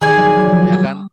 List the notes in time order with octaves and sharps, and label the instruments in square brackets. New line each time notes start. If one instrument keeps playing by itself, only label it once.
[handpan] D#3 [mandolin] G#4 D5 G#5
[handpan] F#3
F#3
F3
F#3